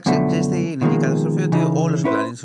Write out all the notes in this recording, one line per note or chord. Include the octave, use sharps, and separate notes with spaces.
F#2 B2 D3 F3 A3
B2 D#3 F3 G#3 A#3
C#3 E3 D#4
C#4 E4 B4 C5